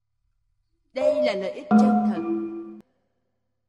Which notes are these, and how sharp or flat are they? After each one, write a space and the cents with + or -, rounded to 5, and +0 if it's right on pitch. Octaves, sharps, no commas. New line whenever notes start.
D5 +45
G#3 +30
E4 +20